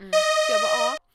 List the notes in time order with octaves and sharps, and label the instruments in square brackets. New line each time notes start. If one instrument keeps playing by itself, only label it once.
[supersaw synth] D#5